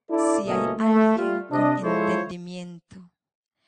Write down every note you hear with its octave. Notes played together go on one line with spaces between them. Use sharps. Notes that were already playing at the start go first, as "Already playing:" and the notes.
D4 E4 A4 D5
G1 B2 A3 A#3 C#4 D#5
A3
G3 F4
C3 D4 D#5
F3 G#3 E4 A4 C5 C#5